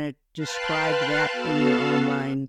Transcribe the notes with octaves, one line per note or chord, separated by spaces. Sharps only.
B4 F5 G5 A5 C6 F#6
B3 F#4 A4 F5 A5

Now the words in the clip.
of describe that in your own mind